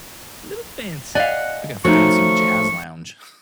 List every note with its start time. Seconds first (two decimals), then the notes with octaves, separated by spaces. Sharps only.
1.15 D5 D#5 F5 F#5 G#5
1.85 F3 A3 D#4 F#4 C#5 C#6